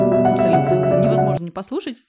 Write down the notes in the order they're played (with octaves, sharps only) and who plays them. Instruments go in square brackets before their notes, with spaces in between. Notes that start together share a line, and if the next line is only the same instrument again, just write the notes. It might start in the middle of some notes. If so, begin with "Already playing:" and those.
Already playing: [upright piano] B2 G3 D5 E5
B2 E5
F#5
G3
E5
C#3 F#5
F#3 E5
E5
C#3 D5
E5
F#3
F#5